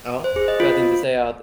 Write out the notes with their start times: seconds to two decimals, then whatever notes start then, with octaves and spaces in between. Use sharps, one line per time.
0.24 C5
0.36 G#4
0.48 D#5
0.60 F4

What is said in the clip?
Ja. För att inte säga att...